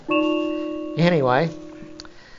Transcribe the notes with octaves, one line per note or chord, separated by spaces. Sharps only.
D#4 F4 D5 C#6 E7 F7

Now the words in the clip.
anyway,